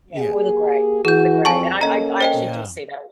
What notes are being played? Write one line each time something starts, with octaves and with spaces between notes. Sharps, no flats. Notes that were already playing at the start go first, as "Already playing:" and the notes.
A#3 G4 G#4
E3 F#4 G#4 G6
F2 G#5 A5 C#6
A#3 C#4 A4 D#5 A#5
C5 D#5 G5